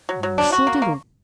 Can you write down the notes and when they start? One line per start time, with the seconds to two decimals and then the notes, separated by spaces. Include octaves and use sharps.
0.09 F#3
0.23 F#3
0.38 D4
0.52 F#4
0.67 A#3
0.82 A#3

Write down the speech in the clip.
嗯说这种